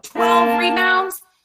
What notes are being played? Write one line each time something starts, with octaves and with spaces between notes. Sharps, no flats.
A#3 A5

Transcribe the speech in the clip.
12 rebounds?